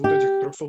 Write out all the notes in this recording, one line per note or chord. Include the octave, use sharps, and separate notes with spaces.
G4